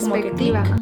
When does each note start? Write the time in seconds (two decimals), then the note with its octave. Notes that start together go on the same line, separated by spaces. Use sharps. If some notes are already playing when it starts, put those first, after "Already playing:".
Already playing: A#3 F4
0.13 A#3
0.32 F2
0.52 G2 G3